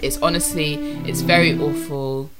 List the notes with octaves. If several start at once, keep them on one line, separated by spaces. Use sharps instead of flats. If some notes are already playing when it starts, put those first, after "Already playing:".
Already playing: D4
E2 C3 E3 E4